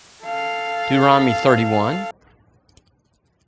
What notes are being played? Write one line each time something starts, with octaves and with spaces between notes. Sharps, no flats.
A4 F5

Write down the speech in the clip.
Deuteronomy 31.